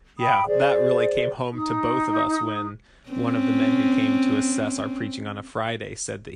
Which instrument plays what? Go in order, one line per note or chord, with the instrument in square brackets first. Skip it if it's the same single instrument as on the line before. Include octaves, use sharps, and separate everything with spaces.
[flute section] G5 B5 D#6
G#4 C5 D5
D#4 D#6
[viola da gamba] C4 C#4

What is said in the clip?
yeah, that really came home to both of us when one of the men who came to assess our preaching on a Friday said that